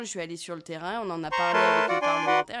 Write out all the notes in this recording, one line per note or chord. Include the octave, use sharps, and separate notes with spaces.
C5 A#5 C6 C#6
A3 A#4 B4 C#5 A5 C6
F4 F#4 D5 F#5
D4 D5 G#5 C6
F#4 B4 D5 F#5 C6